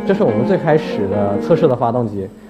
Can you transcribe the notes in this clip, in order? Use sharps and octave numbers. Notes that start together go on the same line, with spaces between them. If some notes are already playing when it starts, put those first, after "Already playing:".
Already playing: G#3 A#3
G#2
G#3 C4
F3
F#3 A#3
C4
A#3
F2
G#3
D#3
A#3
G#3 A#3 C#4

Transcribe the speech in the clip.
这是我们最开始的测试的发动机，